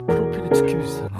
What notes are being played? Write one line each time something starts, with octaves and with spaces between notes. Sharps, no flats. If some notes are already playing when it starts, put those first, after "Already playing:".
Already playing: B2
E2 G#4 A#4
C#3 G#4 A#4